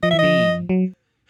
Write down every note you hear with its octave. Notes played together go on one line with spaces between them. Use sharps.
F3 D#5
E5
E3
D#5
F3
F#3